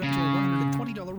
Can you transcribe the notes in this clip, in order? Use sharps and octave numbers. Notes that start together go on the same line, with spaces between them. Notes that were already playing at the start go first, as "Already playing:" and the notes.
C#3